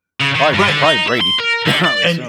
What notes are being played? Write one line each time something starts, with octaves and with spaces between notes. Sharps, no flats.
C#3
D#3
G2
D3
D#4
E5
C6
A#4
D3
D5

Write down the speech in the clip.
Probably, right. probably Brady. and so.